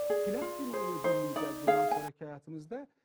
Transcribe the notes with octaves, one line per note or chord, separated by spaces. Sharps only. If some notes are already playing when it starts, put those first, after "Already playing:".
Already playing: D5
G#4
F4
G#4 C5
D#4 C5
D#4 D5
G#4 F5
G#5